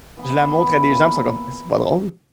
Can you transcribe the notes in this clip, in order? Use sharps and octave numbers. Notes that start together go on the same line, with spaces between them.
E3 B3 E4
E3 B3 E4
A#2 A#3 E4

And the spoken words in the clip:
je la montre à des gens, puis ils sont comme, c'est pas drôle.